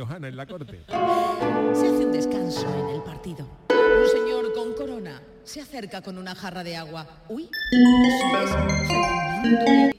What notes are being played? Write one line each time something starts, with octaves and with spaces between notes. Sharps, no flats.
G#3 F4 F#4
A3 B3 D4
F#2 C#3 A4
A4 B4
A6
B3
B5
C4
C#6
G3
D#2
C7
F4
G5
A#3
C#4